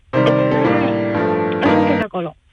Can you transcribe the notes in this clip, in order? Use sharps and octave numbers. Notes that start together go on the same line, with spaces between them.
C3 D#3 G3 C5
D5
C5
A4
A2 G3 A#3 D4
G2 F3 A3
G2 D#3 A#3 D#4